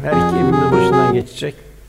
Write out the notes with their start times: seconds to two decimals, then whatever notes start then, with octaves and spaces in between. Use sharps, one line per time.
0.11 F2 G#4
0.31 F#4
0.42 C3
0.52 G#4
0.72 F#3 A#4
0.92 G#4